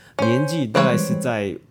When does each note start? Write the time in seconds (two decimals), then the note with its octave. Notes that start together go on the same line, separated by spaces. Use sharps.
0.19 C#4 C5
0.75 E3 G3 G#3 C4 B4 C#5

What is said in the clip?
年纪大概是在。